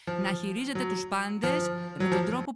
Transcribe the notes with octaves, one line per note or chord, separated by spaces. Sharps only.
F3
F#3
F3
F#3
F3